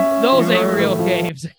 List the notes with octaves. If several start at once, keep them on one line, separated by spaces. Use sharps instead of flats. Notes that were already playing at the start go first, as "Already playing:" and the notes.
Already playing: C#4 E5
C#4
F3
A3
A2
F3